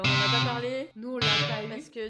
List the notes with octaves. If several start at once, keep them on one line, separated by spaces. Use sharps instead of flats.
C3
D3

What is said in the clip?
on n'en a pas parlé. Nous, on l'a pas eu. Parce que